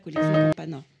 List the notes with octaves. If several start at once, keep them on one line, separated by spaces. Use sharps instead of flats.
D#3 D#4
D#4